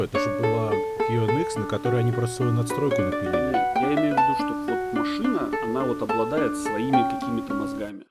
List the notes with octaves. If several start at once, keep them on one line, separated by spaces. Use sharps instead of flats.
D4 C#5
A4
A4
A4
A4
D4
F#4
F#4
D4
F#4 B4
C#5
D4
D5
F#4
D5
B4 F#5
G5
D4
E5
B4
A5
D4
F#4
D4
D4
A4
D4
A4 A5
D4
A4
C#4 G5
C#4
C#4